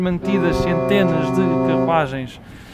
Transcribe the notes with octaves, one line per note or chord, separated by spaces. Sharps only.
C3 F#3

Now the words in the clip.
mantidas, centenas de carruagens